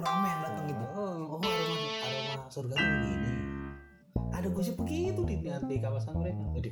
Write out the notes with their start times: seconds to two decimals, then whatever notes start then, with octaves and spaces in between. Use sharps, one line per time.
0.05 G4 C6 D6
1.43 A3 A4
2.76 C#2 G6 B6 E7 F7
4.15 A#1
4.34 F2
4.58 F3
4.78 F2
5.08 G#2
5.23 D#2
5.46 F3
5.62 C4
5.75 A2
6.14 E2
6.29 G#2
6.46 D#2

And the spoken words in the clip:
rame yang datang gitu. Oh, oh aroma aroma surga tuh begini. Ada gosip begitu di, di kawasan mereka, di